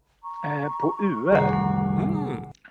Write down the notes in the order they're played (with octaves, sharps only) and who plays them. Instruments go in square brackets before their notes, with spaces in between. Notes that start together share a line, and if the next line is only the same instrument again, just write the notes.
[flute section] A#5 C#6
[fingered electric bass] C3 D#3 G3 [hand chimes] G#4 F#5